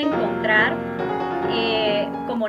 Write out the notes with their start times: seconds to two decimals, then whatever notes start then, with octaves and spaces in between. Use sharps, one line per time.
0.03 D#4
0.11 F2 C3 F#3 A#3 F4
0.55 F2 C3 F#3 A#3
0.99 F1 D#2 C#3 F#3 F#4
1.09 G#4
1.20 F#4
1.31 F4
1.42 F1 D#2 C#3 F#3 F#4
1.53 G#4
1.74 G#5
1.85 F2 C#3 F#3 A#3 G#5
2.14 G#5